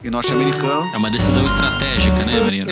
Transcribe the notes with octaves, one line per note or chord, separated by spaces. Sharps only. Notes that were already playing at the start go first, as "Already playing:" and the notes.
D3 F#4
A#5
A#1 G2 F#3
G1 C6 F6
D2 F#3
A#3 A4 A#4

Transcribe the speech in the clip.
E norte-americano. É uma decisão estratégica, né, Marina?